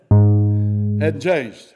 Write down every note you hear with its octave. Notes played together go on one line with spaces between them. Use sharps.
G#2